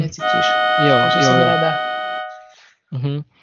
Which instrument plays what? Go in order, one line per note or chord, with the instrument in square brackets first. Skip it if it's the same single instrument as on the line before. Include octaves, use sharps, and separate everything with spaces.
[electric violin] D#5 F#5